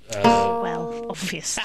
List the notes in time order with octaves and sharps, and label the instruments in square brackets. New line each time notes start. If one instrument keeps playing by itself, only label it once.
[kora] A#3